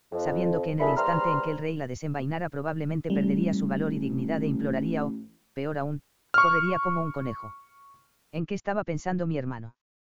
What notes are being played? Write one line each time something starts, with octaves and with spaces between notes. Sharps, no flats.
F2
D#2 A#2 G#4 A4 E5 B5
E2 G3 C5 A#5 C6 F6
A1 G3
C#6 F6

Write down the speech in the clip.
sabiendo que en el instante en que el rey la desenvainara probablemente perdería su valor y dignidad e imploraría o, peor aún, correría como un conejo. ¿En qué estaba pensando mi hermano?